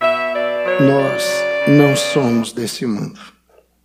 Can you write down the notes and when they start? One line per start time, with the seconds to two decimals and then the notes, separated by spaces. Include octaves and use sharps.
0.01 B2 E5
0.33 B2 D5
0.65 F#3 C#5
0.96 F#3 D5
1.28 C#3
1.60 C#3
1.92 B3
2.25 E3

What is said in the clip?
Nós não somos desse mundo.